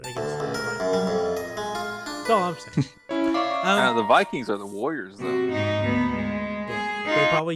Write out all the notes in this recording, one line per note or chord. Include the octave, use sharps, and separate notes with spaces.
A5
D2
C#2
A#4
F#2
G3
F2
D#5
G#3
F4
D4
B4
C#4 E4 C#5
D5 E5 F5 C#6 D6
A#5
C3 F#4
G#2 D#4
D2 B3
G#3
G#4
D#4 F4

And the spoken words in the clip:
against the Viking. That's all I'm saying. Um, Uh, the Vikings are the warriors, though. Look, they probably